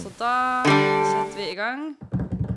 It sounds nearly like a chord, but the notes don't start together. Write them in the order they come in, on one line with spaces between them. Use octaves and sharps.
D3 G3 D4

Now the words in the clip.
Så da setter vi i gang.